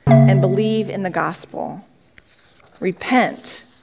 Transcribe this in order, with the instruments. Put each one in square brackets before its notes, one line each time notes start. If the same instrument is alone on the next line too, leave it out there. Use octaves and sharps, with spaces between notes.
[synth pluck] C#3 A#3 E5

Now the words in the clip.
and believe in the gospel. Repent